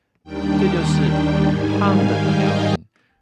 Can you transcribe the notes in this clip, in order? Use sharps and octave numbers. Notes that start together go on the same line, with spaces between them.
D#2 D#3 G3 D4 G5
G#2 D#3 G3 G#5
F5
G5
D#5